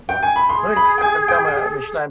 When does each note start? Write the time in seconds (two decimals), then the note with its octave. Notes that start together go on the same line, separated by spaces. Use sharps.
0.09 G5
0.23 G#5
0.36 B5
0.49 G#4 C6
0.76 B5
0.98 G5
1.02 G#5
1.28 G5
1.48 G5